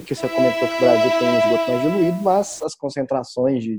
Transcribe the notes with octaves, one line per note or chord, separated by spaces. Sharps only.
E4 E5